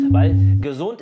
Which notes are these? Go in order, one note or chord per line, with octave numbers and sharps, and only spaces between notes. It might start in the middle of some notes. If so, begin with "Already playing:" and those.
Already playing: C#4
G2
G2